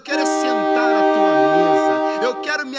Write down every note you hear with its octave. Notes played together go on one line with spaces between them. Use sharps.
D#4 G4